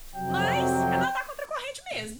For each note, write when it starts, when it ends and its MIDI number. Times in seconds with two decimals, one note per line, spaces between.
0.15 1.03 41
0.15 1.03 48
0.15 1.03 54
0.15 1.21 79